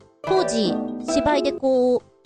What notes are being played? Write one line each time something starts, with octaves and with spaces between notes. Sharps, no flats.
E3 D5
G4 B4 C#5 D5
A3 B3 D#4
E4 B4 G5
F4 F#4 G#4